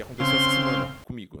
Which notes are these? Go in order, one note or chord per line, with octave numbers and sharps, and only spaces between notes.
C#3 C4 F5 C6